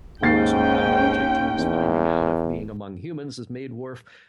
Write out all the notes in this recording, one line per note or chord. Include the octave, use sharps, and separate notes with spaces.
D#2 G#2 C#4 G5 A6 C7
E2